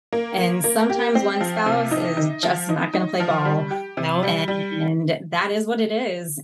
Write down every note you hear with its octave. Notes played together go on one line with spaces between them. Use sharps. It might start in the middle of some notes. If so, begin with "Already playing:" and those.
A#3
A#3
A#3
G4
C4
F3
C3
D#4
D#4
F3
D#4
D#4
F3
G3
G4
C3
G3
G3